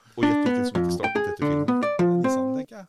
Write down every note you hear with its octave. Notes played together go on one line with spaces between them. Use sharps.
D4
B3
F2
G5
G#4
D3
B3
D5
F3
C4